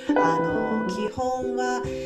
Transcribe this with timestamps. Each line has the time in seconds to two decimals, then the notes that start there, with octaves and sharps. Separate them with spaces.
0.09 D4
0.16 B4
0.24 E3
0.39 E3
0.55 A3
0.71 A3
0.86 F#3